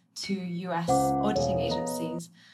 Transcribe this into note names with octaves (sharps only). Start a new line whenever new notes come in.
C#7
C#2 C5 F#5 D6
E1 G#4 C#5 F5
B3 D#5 A#5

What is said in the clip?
to US auditing agencies.